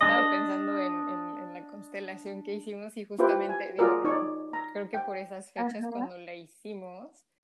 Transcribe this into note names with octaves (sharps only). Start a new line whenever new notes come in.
D4 D#5
E4 F4 G4 B4 C5 G5
G#5
F4 F#4 G#4 A#4 D5
D#4 C#5 D5 C#6
A#5
G5